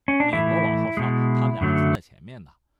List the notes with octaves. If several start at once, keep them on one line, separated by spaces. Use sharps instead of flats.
C#4
D4
A2 E3 A3 E4
B2 G#3
F#2 D3 F#3 A3